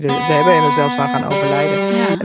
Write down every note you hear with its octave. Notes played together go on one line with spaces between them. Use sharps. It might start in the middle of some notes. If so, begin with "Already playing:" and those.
B3
G3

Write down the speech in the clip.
er, er hebben en er zelfs aan gaan overlijden. ja. En